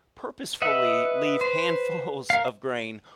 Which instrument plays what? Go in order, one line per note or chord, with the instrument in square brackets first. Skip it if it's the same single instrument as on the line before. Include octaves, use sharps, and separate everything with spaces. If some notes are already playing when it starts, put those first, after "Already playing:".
[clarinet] B4 [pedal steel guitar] D#5 E5 F#5
[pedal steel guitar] C5
A#4 F5